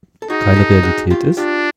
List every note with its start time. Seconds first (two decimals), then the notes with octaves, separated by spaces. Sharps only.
0.22 A4
0.30 D#4 F#4 G#4
0.56 G4 A4
0.83 F#4 G#4
1.10 F4 G4
1.37 D4 F4 G4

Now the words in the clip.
keine Realität ist.